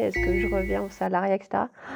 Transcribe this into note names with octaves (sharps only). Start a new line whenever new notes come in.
A1 F4 B6 C#7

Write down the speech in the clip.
Est-ce que je reviens au salariat, etc.